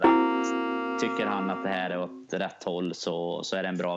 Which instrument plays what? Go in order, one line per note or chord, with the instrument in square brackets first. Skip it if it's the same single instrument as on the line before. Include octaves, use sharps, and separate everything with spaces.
[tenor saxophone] A#3 [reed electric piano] C4 F#4 [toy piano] E4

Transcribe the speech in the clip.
att tycker han att det här är åt rätt håll så, så är det en bra